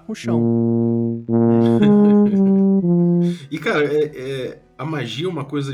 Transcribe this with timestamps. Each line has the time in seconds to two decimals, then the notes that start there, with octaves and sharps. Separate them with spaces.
0.26 A#2
1.29 A#2
1.80 G#3
2.32 G3
2.83 F3